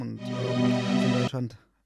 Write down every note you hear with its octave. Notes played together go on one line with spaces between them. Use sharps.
B2 G3 B3 D#5
E5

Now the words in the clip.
Und ähm, du kannst in Deutschland